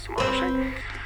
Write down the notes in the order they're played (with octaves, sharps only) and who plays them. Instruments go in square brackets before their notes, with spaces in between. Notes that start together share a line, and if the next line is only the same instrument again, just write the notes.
[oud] C4 B4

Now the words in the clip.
сума грошей.